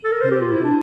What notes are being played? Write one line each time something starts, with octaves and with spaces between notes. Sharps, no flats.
A4
A#4
C5
G4
F4
E4
D4